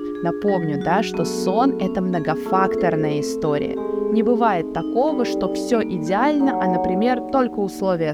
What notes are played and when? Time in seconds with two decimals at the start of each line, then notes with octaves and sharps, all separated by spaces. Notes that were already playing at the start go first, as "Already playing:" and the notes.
Already playing: D4 F4 G#4
0.15 G#4
0.48 F#3
0.81 F#4
1.14 A3 B3
1.47 B3
1.80 C#4
2.13 G#4
2.45 A3 F4
2.78 C5
3.11 C4
3.44 G4
3.77 G#3 G4
4.09 C4
4.43 D#4
4.76 D#4
5.08 G3 D#4
5.41 D#4
5.74 A#3
6.06 G4
6.40 F#3 D#4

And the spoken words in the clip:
Напомню, да, что сон— это многофакторная история. Не бывает такого, что все идеально, а, например, только условия